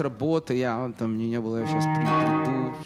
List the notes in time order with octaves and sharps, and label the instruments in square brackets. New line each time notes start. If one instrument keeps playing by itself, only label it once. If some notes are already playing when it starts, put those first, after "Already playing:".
[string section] D#3
[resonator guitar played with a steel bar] C#4 D#4 F#4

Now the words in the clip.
работы, я там не было, я сейчас при, приду,